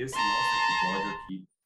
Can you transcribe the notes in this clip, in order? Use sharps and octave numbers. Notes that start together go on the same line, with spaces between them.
A5 A#5 C6